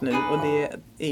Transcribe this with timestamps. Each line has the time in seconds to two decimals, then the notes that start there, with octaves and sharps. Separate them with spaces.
0.10 D4 D#4 G#4 B4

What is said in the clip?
Ja, nu och det är